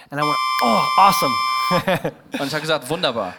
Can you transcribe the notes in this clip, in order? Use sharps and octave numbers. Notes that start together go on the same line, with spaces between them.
C6 D6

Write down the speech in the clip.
And I went, oh, awesome. Und ich habe gesagt, wunderbar.